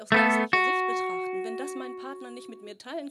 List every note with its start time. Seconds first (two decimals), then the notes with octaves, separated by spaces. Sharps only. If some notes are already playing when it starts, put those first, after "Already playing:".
0.12 A3 B3 A4
0.53 F#4